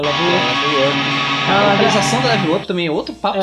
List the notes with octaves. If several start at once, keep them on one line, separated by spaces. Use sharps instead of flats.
D#2 C#3